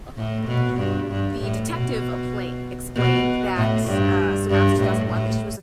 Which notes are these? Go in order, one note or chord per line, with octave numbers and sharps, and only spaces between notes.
A2
B2
G2
G2
A2
B2
B2
A2
G2
G2
A2
A2